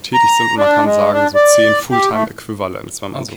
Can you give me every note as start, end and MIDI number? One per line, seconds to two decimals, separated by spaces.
0.14 0.55 82
0.58 0.84 62
0.84 1.11 56
1.13 1.27 62
1.35 1.79 74
1.91 2.09 67
2.13 2.24 57